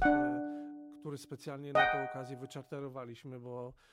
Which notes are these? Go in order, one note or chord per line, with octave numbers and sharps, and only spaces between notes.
D4 F#5
D#5 F#5 G5